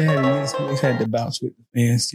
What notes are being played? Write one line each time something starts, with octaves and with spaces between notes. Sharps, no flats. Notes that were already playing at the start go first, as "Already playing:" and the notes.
C#5
E5
E3 G3 A#3 C#5
C5
C5
C#3 G3 A#3 A#4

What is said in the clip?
Chad and his, they've had the bouts with the fans.